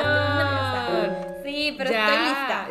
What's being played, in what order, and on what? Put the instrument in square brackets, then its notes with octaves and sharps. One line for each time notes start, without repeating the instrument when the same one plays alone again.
[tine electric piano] G2 [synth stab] C3 [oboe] G#5
[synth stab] F3 F#3 [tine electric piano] C#5 D5